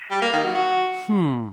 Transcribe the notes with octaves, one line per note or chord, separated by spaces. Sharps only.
G3
A#3
D#3
F#3
F#4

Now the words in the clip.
Hmm.